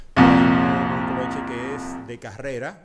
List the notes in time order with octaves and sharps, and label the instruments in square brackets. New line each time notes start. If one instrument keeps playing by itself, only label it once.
[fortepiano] C2 F2 A#2